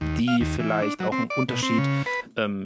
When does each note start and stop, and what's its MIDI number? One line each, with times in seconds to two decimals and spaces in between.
0.01 0.19 39
0.28 0.36 77
0.41 0.56 39
0.59 0.82 52
0.82 0.94 62
1.00 1.08 54
1.12 1.23 60
1.30 1.43 74
1.49 1.61 47
1.63 1.78 60
1.78 2.02 49
2.06 2.20 71